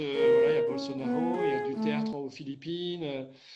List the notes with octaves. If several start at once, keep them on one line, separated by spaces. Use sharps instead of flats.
A#4
C#4
B3
G#4
A3